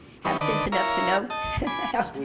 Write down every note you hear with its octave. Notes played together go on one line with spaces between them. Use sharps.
E3 G3 B3 C#4 D#4
D3 D#3 B4 D5 D#5 A5
E4 A#4 C#5 F5 A#5
D#5 A5
G#5 B5 D6